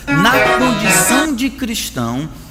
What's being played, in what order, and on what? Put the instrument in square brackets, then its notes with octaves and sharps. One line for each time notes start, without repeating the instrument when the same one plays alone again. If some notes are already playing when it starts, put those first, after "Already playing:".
[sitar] C#4
B2 G#3
A#3 F#4 D#5
D#3 E4
D#3 F3 F#3
F#3 D#4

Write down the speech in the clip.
na condição de cristão